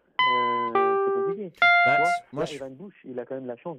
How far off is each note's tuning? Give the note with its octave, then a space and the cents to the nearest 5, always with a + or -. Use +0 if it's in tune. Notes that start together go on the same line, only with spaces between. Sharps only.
B5 +40
G4 +5
F5 +0